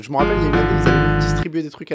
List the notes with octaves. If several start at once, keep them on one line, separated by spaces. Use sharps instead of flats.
G#1 F3 G#3
G#1
G#2 D3 F3
G#1
D3 D#3 F3
G#2